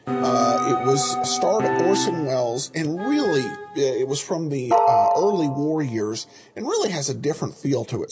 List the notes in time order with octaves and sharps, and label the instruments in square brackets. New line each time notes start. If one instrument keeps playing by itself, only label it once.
[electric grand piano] C3 B3 [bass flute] F#5 [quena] D#6
[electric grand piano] C3 E4 [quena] A5
[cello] G#4
[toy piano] G#4 A#4 F5 A5 A#5 C6